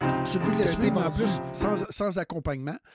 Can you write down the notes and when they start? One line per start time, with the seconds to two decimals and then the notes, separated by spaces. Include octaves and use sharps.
0.01 C#2 C3 F3 C4 D#4
0.41 F2 C3 D#3 G#3
0.81 C#2 C#3 G3
1.20 C#2 C3 F3 C4
1.60 C3 F3 G#3 D#4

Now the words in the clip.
C'est une vue de qui a l'esprit, été mais en plus, sans, sans accompagnement.